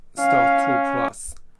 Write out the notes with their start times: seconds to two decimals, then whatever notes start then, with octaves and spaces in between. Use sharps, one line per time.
0.19 C#4 F5